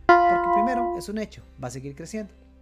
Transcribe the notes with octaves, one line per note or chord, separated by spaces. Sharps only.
F4 B5